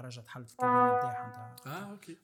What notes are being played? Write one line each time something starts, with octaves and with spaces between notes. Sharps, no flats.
B3